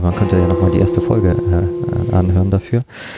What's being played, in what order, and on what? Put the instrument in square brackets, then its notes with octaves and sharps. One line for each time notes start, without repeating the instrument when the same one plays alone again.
[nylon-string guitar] E3 F3 G#3 C4